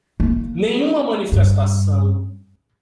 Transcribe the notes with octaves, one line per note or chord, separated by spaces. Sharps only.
A#3
G2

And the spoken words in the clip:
Nenhuma manifestação